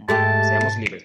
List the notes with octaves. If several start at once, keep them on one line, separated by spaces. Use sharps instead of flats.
G#2 G#3 A3 G4 A5